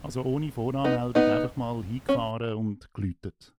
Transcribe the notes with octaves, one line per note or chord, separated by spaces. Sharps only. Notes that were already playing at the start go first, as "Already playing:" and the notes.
B3 D#4
B3 D#4
C#4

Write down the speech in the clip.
Also ohne Voranmeldung einfach mal hingefahren und geläutet.